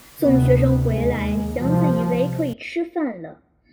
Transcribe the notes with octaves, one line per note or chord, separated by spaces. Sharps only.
D2 C3 B3
D#2 G#3
C2 C3 F3